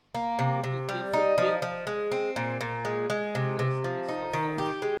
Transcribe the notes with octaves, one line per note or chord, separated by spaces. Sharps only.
A#3
C3
C3
G3
D#4
F3
F3
G#3
C4
A#2
A#2
G#3
G#3
C3
C3
F3
D#4
D#3
G4
G#3